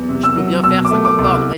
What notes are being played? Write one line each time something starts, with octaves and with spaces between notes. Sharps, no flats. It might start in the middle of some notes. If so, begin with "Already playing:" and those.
Already playing: E2 F#3 B3
C3
E6
F#3
B2 E6
D6
A3
D6
C2
D6